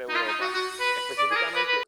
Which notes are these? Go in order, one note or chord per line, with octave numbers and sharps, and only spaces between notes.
D#4
F4
D#4
F#4
F#4
B4
D5
G#4
A#4
B4
B4